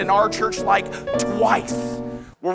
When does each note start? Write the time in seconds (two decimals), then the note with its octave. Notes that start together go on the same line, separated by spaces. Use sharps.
0.01 D3 F#3 A#3 D4 F#4
0.21 E4
0.39 F#4
0.57 D3 F#3 A#3 D4 C#5
1.07 C#5
1.13 B2 A#3 D4 D5
1.68 B2 A#3 D4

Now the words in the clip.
in our church like twice, where